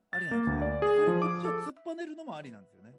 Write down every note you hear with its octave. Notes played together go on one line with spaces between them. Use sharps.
A6
A#3
D2
D5
G#4
F3
D6
A4